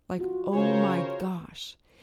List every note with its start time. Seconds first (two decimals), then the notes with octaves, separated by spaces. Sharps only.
0.19 F4 F#4
0.55 C#3 A#4 C5 C#5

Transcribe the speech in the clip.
Like, oh my gosh,